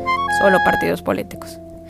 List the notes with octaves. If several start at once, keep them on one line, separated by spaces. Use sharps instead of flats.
C6
C#6
G#5